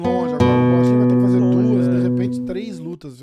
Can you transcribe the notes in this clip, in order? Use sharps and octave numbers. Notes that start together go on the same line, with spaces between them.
B3
B2